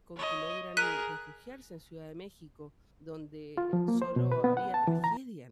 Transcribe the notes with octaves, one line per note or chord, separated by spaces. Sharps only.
C#5 D#5
G#4 A#4 F#6 B6 D#7
F4
F3
A#3
C5
B2
B4
B3
F#5
A5
E3
A#5